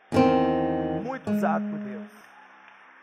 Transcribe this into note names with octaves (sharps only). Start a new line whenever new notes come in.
E2 D#3 C4
G#3